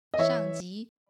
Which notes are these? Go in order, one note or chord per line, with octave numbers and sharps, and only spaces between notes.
D#5
E3 C#5 E5